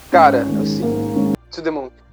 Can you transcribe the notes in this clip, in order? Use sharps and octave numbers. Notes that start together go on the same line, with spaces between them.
G#2 C#4
D#3 G#3
G#2 A#3
D#3 G#3 C#4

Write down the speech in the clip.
cara, seguinte. To the Moon.